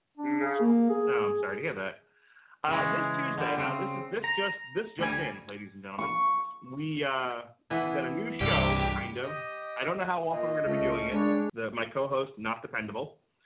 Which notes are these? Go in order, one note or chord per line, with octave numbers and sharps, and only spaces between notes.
D4
G#4
A#3
G#4
C#3 E3 G#3
D3 G3
C#3 C4
A#5
D2 G3 G#5
C#6
E3 B3 E4
C2 G2 G3 C4 G4
G4 D#5
A#2 D#5
C#2 A3 C#4
G2 A#2 G#3 D4 C#5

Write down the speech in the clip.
No. Oh, I'm sorry to hear that. Uh, this Tuesday, now this is this just this just in, ladies and gentlemen. We uh, we got a new show, kind of. I don't know how often we're going to be doing it. The my co-host not dependable,